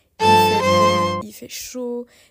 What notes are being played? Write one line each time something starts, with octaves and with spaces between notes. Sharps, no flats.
G2 F3 A4 A5
G2 F3 C5 C6